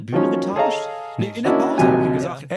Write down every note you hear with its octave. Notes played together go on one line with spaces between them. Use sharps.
D#3 F3 F#3 A#3 C#4
G#4 A4 C#5 D#5 F5 A#5
A#3 C#4 D4 E4 F#4 D#5
A#1 D#2 C3 F#3 G4 G#5